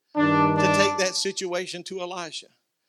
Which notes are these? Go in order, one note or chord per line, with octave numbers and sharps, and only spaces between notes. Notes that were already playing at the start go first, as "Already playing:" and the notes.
G2 D#3 G3 D4
D4